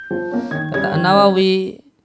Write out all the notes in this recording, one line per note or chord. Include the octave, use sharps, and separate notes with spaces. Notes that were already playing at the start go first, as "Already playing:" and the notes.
Already playing: G6
F3
A#3 C#4
D#3 G#6
G3 C#4 G#6
D#3
G3 C#4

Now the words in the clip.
Kata An-Nawawi